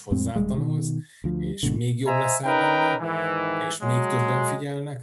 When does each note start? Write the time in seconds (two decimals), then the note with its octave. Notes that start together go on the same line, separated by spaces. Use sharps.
0.11 F2 A2 G#3 C4
0.36 D#1 G3 G#3
0.57 B2 D#3
1.24 D2 F3
1.63 A1 G#2 B2 D3
2.05 C5 D#5 E5 G#5 A#5
2.44 C#4 D#4 A#4 B4 G5
3.00 G#2 D#3 E3
3.81 F#3 G#3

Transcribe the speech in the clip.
hozzátanulsz, és még jobb leszel benne, és még többen figyelnek